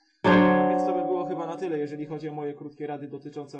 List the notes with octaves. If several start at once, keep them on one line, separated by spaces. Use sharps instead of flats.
F#3 D4 C5 C#5